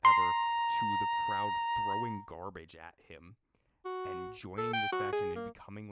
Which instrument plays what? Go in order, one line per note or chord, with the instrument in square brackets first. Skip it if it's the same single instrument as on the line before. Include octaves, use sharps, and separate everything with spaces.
[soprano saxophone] A#5 [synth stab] C6
[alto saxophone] F#4
A4
G5
F#4
G#4
A#3